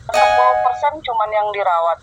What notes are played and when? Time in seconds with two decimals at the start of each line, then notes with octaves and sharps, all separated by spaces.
0.14 D#5 F#5 G#5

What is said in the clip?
10% cuman yang dirawat.